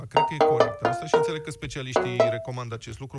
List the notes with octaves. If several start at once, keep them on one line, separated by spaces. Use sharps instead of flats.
A#5
D#3
D5
F4
A#4
F#3
E5